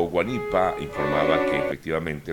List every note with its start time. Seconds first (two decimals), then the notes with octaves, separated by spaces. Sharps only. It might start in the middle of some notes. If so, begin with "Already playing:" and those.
0.25 G#4
0.91 C#4 D4 F#4 B4 C#5 D5